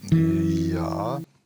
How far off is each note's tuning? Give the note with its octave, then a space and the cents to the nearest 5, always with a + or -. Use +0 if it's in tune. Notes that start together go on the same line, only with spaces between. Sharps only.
E3 -15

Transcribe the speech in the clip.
Ja,